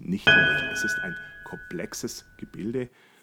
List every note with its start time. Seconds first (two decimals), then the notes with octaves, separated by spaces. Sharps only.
0.27 F#6 G#6 D#7 G7